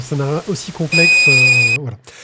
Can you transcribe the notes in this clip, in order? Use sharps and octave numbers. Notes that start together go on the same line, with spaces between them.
D#7